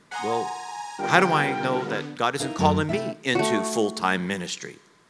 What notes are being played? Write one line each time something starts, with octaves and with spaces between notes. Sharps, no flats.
F#5 G#5 A#5 C6 D#6
D3 G3 B3 F4 A#4 G5
D#4 E4 A#4 F5
F#2 F#3 A3 F#4 A#4
C3 D#3 A3 E4 E5
A3 F#4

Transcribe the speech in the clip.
well, how do I know that God isn't calling me into full time ministry?